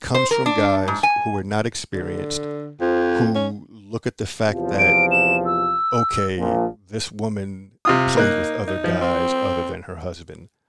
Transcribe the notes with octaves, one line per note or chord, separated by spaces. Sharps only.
C5
A#4
D4
G#2
G#5
D3
F2 F3
C#4
E2 C3 F3
D7
E7
E6
A#1 A#2 F3
C3 F4 D#6
A#3 D#4 F#6
D#4
F3
C4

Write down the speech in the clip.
comes from guys who are not experienced, who look at the fact that, okay, this woman plays with other guys other than her husband.